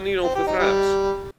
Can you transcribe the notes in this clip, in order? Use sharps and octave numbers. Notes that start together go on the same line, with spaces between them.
C4
G4
D#4
G3